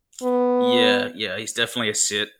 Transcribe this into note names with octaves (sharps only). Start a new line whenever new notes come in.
B3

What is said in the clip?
Yeah, yeah, he's definitely a sit.